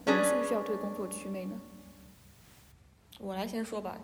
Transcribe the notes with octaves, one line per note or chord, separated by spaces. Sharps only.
C#4 D4 G#4 B4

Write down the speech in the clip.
我们需不需要对工作祛魅呢？我来先说吧。